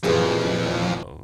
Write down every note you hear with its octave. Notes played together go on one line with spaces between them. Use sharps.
F2 A#2 E3 F3 G4 G#4 B4